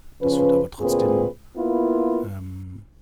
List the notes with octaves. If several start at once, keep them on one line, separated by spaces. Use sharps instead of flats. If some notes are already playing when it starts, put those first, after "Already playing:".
C#3 F3 C#4 B4
D2 A#2 C4 G#4 B4
A#3 B3 E4 F4